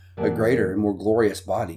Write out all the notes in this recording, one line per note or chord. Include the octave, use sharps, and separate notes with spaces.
A#2 E3 F#4 A#4 D5 A5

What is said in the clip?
a greater and more glorious body.